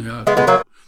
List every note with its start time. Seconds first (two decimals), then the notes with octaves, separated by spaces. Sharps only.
0.27 G#3 B3
0.37 G#3 B3
0.47 F#3 A#3